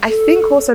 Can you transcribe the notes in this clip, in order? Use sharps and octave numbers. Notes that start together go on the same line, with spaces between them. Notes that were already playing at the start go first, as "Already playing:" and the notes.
A4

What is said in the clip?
I think also